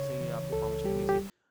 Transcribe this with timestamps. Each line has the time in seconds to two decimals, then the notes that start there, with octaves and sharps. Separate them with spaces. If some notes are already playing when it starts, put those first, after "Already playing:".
Already playing: C#3 C#5
0.21 E3
0.53 C#2 A4
0.84 G3 G4
1.09 G4